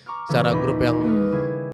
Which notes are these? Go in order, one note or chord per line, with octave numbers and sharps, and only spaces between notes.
A#5 C#6 D6 F6
C#3 E3 C4 C#4 G4 A4
A1 D#2 A#2 D#4 G#4 B5
B4 D#6 F6
C#3 G3 E4 G#4